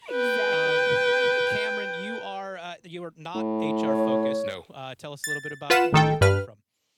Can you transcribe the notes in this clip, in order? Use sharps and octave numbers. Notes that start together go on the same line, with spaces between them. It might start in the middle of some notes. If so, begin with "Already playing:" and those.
B4 G5
A2
C#5
A6
F4 B4 F#5 E7
A1 D#3 A4 G5
G2 B4 F6